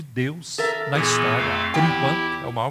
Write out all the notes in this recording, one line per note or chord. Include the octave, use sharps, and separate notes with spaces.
A4 A#4 E5
A#2 E3 B3 G#4
F2 A3 F5
E2 E4 G4 G5